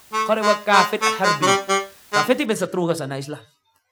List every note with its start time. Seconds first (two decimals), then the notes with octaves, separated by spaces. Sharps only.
0.13 A3
0.42 G#3
0.72 G#3
1.02 A3
1.24 G#3
1.42 F#3
1.46 G3
1.69 G3
2.13 G#3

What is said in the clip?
เขาเรียกว่ากาเฟตอัลฮารบีกาเฟตที่เป็นศัตรูกับศาสนาอิสลาม